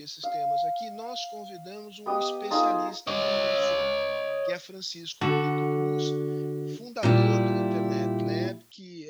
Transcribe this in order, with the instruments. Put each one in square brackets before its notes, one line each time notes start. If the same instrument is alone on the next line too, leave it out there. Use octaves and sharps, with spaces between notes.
[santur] F5
B3 G4 D#5 A5
D#4 F4 G#4 A4
[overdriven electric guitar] C#5 D#5
[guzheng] D3 F#4 A5
[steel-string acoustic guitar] A#2 G3 E4